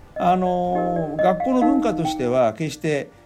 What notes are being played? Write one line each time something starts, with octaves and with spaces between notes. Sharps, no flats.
D#5
D5
D#4 G4 A#4 D#5
D5
D#5
F5
D#4 A#4 F5
G5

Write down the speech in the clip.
あの学校の文化としては決して、